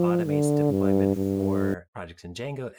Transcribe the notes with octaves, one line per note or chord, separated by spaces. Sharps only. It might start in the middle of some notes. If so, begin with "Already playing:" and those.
Already playing: F3
D3
G2
G2